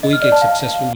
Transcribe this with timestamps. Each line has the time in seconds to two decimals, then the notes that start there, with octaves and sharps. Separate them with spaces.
0.03 D#5
0.13 F6
0.22 D5
0.32 A5
0.42 F5